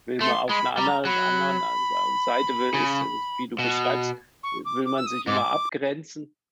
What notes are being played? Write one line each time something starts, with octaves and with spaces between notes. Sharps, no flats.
A3 C6
G#3 B5
G3 A#5
F#3 B5
C#3
B2
C#6
D6
D6
E6
D#6
G#2 D6